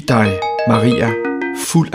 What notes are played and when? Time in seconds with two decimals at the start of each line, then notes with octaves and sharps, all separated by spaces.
0.09 D#5
0.25 A#4
0.42 G#5
0.59 D#5
0.75 A#4
0.92 A#4
1.08 F4
1.25 C#4
1.42 F4